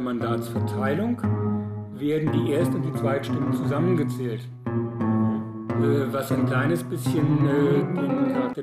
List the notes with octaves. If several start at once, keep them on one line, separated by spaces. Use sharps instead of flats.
A#2
G#2
G#2
A#2
C3
A#2
B2
B2
C3
B2
A#2
A2
A#2
C3
B2
C3
C#3
D3
C#3
D3
D#3
F3
F#3
C#4
C4
C#4
C4
B3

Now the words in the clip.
Mandatsverteilung werden die Erst- und die Zweitstimmen zusammengezählt. Mhm. Was ein kleines bisschen äh, den Charakter